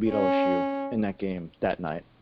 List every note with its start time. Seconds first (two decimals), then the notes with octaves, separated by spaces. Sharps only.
0.10 C#4